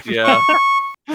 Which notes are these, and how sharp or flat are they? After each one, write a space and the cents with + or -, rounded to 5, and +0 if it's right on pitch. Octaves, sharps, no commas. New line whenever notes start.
C#6 -10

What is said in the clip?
Yeah. I